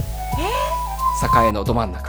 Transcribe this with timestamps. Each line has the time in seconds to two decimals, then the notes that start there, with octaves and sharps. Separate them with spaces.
0.13 F#5
0.31 B5
0.49 B5
0.68 B5
0.86 G5
0.97 C6
1.04 B5
1.23 C6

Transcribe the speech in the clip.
えー、栄のど真ん中。